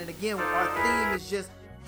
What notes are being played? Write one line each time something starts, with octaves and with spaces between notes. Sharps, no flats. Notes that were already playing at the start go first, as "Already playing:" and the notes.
D#4 F4 A4 C5 D5
E4 G#4 A#4 B4